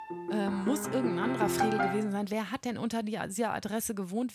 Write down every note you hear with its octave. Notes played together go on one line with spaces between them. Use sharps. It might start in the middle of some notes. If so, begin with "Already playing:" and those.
Already playing: A5
F3
F3
C2
G#3
C3
F3
C3
F3
C3 G5
C3 F5